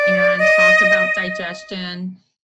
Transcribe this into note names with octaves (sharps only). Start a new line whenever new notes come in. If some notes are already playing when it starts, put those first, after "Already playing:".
Already playing: D5
D#5